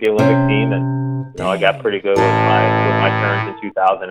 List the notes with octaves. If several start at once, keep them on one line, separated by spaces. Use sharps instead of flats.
C3 C#4 C5
A1 A2 A4 A#4